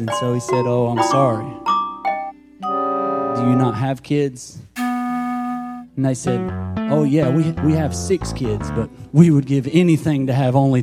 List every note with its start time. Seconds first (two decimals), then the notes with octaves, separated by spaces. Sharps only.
0.08 D5 G#5 C6
0.49 F#4 A#5
0.96 E4 F4 D5 G5 B5 D#6
1.11 D4 C#6 D6
1.66 A#5 D6 D#6
2.05 D#5 G5
2.63 C#3 G3 F#5 D#6
4.77 B3
6.27 F#3
6.48 F#2
6.77 A3
7.22 E3
7.57 F2
8.21 A1
8.44 G#1
8.60 D2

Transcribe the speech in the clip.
And so he said, oh, I'm sorry. Do you not have kids? And they said, oh yeah we we have six kids but we would give anything to have only